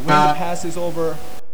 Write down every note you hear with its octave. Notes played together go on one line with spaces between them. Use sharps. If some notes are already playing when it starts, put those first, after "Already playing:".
D3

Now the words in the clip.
wind passes over,